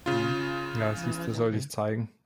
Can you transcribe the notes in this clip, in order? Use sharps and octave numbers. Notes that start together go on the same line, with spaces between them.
C#3 F4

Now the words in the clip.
Hm. Ja, siehst du, soll ich zeigen.